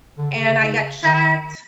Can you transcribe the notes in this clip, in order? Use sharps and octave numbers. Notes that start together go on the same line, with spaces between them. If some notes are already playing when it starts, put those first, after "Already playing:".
D3
C#3
D#3